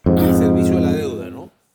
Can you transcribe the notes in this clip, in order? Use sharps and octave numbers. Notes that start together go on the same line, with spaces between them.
F2 G#2